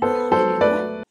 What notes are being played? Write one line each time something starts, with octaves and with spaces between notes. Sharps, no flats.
B3 A4 C5
F#3 A4 C5
A3 B4 D5